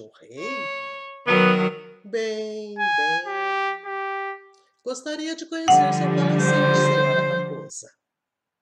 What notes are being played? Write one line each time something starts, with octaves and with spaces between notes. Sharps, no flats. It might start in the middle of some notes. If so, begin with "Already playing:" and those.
C#5
D#3 F#3 B3 A#4
G#5
G4
G4
D3 F3 G3 F#5
C5